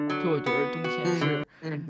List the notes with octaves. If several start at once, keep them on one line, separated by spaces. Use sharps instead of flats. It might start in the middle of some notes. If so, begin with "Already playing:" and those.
Already playing: D3
F#3
B3
F#4
D3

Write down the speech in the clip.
就我觉得冬天是